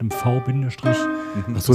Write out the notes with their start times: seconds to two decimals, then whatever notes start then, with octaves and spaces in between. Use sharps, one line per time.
0.10 G4 D5
0.83 C4 D#4